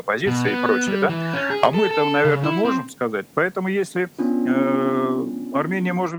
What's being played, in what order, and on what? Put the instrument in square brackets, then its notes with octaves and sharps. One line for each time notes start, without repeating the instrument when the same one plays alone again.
[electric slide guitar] B2
B3
G3
E3
C#4
G#4
A4
A4
C#3
E4
C4
[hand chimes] B3 C#4 D4 F4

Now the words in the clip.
оппозиции и прочее, да, а мы это, наверное, можем сказать, поэтому если э, Армения может